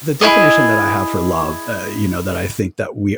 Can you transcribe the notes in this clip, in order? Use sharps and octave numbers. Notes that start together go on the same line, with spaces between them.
E4 F4 G#4 D#5